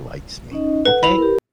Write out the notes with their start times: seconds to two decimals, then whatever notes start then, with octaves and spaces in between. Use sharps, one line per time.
0.51 C#4 D#4 D#5
0.85 A4 B4 F#5
1.03 E4 B5 F7
1.18 G4 A#4